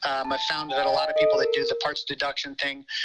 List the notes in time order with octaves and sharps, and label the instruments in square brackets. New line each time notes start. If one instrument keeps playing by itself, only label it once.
[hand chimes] A5
[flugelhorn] G5
[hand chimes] D#5
[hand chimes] A4 [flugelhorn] D#5
[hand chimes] A#4